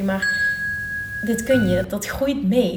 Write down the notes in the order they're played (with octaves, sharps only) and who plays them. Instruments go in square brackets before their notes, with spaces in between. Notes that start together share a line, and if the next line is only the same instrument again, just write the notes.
[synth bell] G#6
[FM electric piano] A1 F#6